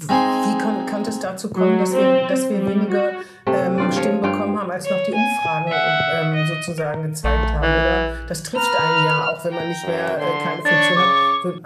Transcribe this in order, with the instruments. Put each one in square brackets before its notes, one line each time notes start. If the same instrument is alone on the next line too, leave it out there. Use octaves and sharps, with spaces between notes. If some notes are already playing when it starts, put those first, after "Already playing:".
[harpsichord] G#3 C4 D#4 G#5 C6
[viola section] F#3
C4
G3
F#4
[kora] C3 A3
G2 F4 D5
F3 C#5 F5
G2 F4 F5 G5
[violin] C#5
G#5
E5 F#5
D#5
[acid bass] A#4
[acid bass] A#1 [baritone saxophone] A3
[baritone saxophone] E3
[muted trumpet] B4 [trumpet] A#5 [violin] F6
[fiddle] G5 A#5
[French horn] F#2
[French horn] D3 [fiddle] C6
[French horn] D4 [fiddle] C#5 C#6 [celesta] A6
[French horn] C#3 [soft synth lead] D6